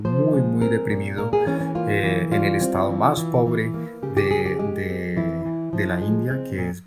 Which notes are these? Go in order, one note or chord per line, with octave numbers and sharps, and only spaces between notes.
F3 C5
G#3
C4 A#4
A#2
A#3 A#4
G#4
E3 C#4
C#4
A#3 F4
E3
G3 F4
C4
E3
E3
E3
A#3
C#3 G4
G4
C#3 G#4
G4
G#3 G4
C4
E3 E4
E3
F3
G#3
C4
A#2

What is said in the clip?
muy, muy deprimido, eh, en el estado más pobre de, de, la India, que es